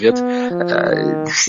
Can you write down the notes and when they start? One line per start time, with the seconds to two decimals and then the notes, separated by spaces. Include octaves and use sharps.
0.11 B3
0.50 F3
0.90 D#3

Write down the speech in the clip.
wird. Äh,